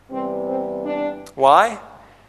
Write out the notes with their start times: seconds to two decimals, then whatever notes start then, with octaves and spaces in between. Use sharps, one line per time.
0.11 C3 E3 G3 B3 C4
0.48 C4
0.85 D4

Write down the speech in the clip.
Why?